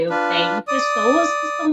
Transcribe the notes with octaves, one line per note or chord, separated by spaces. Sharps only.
D4 F4 B4
D5 D#6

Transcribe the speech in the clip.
Eu tenho pessoas que estão